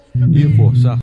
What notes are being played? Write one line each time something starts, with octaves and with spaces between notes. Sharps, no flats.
B2
E3
D3
A2
B2